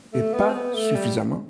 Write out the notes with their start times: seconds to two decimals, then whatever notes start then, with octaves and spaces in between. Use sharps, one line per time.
0.13 A3
0.34 B3
0.48 C4
0.54 B3
0.75 A3
0.95 G3